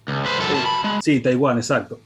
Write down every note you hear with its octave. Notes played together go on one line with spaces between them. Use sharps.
C#2
B4 C5
F#2 A4
F#4 A5
B5
G#3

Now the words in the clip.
Sí. Sí, Taiwán, exacto.